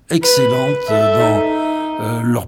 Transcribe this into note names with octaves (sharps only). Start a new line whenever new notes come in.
B4
A4 E5
D#4